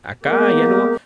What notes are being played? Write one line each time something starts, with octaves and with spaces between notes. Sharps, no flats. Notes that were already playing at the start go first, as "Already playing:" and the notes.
G#3 A#3 B3 G4 A#4